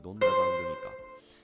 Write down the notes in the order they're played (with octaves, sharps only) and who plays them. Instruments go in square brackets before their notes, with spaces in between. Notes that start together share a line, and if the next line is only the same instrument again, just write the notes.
[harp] C5